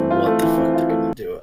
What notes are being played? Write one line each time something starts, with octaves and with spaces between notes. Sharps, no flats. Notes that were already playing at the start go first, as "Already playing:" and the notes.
Already playing: E3 A3 C4
F4
A3
E3
C4
F4
A3